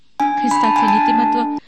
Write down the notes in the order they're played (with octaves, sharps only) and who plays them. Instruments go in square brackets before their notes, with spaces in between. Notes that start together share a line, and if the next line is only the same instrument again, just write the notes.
[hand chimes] D4 G#5
D4 B5
A5
G#5
D4
A5
A3